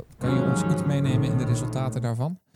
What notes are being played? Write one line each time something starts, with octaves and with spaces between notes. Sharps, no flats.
D#2 G#2 F3 F#3 C#4
A#1 A2 D#3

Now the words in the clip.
Kan je ons iets meenemen in de resultaten daarvan?